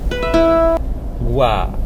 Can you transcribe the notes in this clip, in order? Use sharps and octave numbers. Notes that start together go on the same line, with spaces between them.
B4
E5
E4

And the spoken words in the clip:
Gua